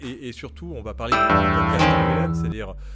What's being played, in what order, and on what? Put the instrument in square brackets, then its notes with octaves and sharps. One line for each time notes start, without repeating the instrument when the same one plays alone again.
[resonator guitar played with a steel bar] A2 G3 [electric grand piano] E6
[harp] E2 [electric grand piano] G2
[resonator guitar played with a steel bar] D#3 C4 C#4